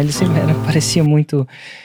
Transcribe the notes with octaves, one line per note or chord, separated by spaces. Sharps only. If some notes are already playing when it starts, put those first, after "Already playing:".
A2 C3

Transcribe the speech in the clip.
Ele sempre era, parecia muito